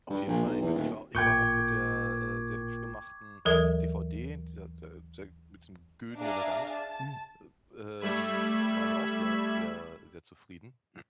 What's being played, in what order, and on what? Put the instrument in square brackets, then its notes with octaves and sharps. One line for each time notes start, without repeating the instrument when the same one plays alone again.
[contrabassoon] G2
A#1
B1
E2
D#1
[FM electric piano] A1 [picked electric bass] A#2 [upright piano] G5 G6 C#7 [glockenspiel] C#6 D6 G#6
[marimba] D#2 E3 F#3 A4 A#4 D#6
[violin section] D4 G#4 D5 E5 F5 A#5
A5
[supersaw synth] G3 A3 B5 E6 G#6